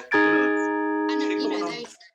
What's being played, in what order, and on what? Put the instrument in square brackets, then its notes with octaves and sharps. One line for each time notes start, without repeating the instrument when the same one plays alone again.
[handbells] D#4 G#4 A#5 G#6 A6 D7